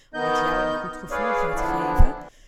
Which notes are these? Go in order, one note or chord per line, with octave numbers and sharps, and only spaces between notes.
D#3 B3 D#4 D#5 G6
G#4 B4 C#5 D5 F5
D3 E3 F3 B3 D4 E4